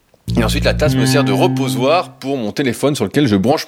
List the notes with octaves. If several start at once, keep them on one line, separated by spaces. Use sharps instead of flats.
A#1
C3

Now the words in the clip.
et ensuite, la tasse me sert de reposoir pour mon téléphone sur lequel je branche